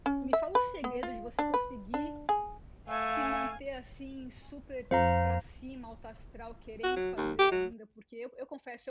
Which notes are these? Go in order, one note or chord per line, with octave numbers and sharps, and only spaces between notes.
C#4
E5
B4
B3
F4
D4
B4
D4
G#4
A3 F5 G#5
F2 C5 F5 A#5
F#4
F#3
D#2
G4
F#3